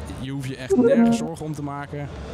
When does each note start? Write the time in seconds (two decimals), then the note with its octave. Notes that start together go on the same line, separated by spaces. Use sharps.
0.70 G4
0.76 B3
0.83 A#4
0.89 C#5
0.96 A#3